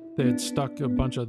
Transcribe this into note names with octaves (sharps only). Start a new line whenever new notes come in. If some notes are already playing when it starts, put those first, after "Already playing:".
Already playing: E4
B3
D4
B3
D4